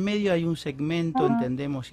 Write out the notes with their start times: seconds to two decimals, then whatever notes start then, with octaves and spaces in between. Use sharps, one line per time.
1.15 C4
1.22 F#4
1.28 A#3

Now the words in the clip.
medio hay un segmento, entendemos,